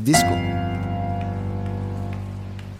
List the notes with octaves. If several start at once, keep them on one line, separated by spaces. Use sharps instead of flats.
G1 F2 F5 B6